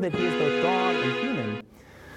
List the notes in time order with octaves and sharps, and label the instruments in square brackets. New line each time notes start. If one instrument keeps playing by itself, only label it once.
[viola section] B3 F4 G#4 B4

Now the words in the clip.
that he is both God and human,